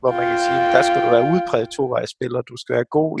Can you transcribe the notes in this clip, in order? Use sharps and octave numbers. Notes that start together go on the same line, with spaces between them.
F4 G5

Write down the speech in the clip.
hvor man kan sige, at der skal du være udpræget tovejsspiller, du skal være god